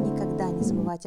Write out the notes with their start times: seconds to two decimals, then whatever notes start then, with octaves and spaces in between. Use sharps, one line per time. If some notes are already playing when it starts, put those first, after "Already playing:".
Already playing: D3 A3 C4 E4
0.60 A2 G3 D4